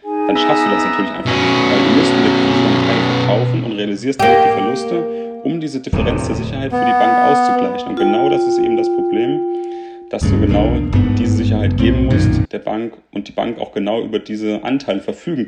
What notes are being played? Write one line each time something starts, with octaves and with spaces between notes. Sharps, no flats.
D#4 G#4 G#5
B3 E5 A#5
B2 C#4
A#3 G4
D1 E2 C3
B3
F4 G5
D#1 D2 G2 C#3
B1 E2 A#3 D4
G1 G#2 C#3 B3
F#1
B1 A2 C4
B1 F#2 A#2 D#3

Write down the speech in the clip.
dann schaffst du das natürlich einfach nicht, weil du musst in der Krise deine Teile verkaufen und realisierst damit die Verluste, um diese Differenz der Sicherheit für die Bank auszugleichen. Und genau das ist eben das Problem, dass du genau diese Sicherheit geben musst der Bank und die Bank auch genau über diese Anteile verfügen